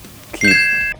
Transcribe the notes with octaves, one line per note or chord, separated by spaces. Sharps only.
G6 G#6 C7 E7